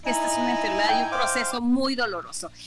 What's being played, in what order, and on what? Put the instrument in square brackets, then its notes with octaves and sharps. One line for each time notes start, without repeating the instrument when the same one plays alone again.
[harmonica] D#4 E4 [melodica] G#5 A#5
[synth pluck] G5
[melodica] C5 F5 D6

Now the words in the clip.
que esta es una enfermedad y un proceso muy doloroso.